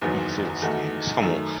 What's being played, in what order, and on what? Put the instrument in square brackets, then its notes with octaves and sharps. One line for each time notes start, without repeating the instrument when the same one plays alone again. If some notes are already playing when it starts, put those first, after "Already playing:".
[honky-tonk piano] F#1 E2 D#3 F#3 B3
E2 D#3 A3 D#4 F#4
F#2 D#3 A3